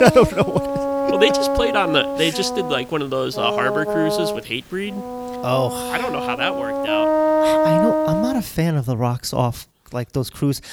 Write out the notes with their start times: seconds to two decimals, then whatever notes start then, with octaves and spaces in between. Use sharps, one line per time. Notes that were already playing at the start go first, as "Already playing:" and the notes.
Already playing: D#4
0.32 C#4
1.82 C#4
2.33 B3
3.34 G#3
3.85 G#3
4.86 B3
6.37 C#4
6.88 D#4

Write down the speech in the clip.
I don't know what. It well, they just played on the. They just did like one of those uh, harbor cruises with Hatebreed. Oh, I don't know how that worked out. I know I'm not a fan of the rocks off like those crews.